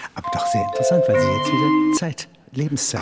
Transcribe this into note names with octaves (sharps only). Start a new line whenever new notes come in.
F5 C6
A4 C5 E5
D3 B3 C6 A#6
C4 D4 D#4